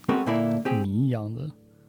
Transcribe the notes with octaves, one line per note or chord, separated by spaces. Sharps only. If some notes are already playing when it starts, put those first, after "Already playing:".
G#3 B3 C4 F#4 A4 A#4
A#2 D3 A#3 E4 A4 D5
C4 G4 G#4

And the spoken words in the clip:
迷一样的